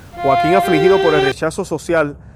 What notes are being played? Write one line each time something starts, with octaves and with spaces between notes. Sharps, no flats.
F4
G4